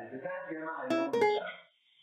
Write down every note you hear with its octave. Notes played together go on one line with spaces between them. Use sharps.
E4
A#4
G#4